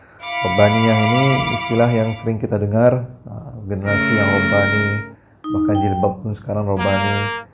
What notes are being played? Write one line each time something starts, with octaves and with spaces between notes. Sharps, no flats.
E4 F5 B5 D6 F6 C#7
C#3 A3 A#4
D#4
G5
A#3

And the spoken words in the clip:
Rabbaniyah ini istilah yang sering kita dengar, ah, generasi yang Rabbani, bahkan jilbab pun sekarang Rabbani,